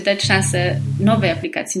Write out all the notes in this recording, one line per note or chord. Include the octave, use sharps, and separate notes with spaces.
G#2 C#3